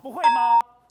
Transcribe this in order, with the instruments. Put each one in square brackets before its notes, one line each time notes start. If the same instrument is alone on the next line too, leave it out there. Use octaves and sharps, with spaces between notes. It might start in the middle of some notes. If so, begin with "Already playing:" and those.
[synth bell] A#5